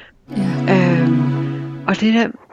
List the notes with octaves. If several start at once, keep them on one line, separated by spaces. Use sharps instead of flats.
C#3 B3 E4